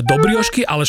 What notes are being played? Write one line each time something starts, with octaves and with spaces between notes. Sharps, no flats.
G5
A4
F#5
A#4